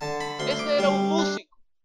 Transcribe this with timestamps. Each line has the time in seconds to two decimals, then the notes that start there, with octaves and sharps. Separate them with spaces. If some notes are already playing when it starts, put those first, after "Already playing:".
0.01 D3 A5
0.21 B5
0.39 D2 C6
0.51 C6
0.59 D6
0.79 G3 C6
1.19 D4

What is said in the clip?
Este era un músico,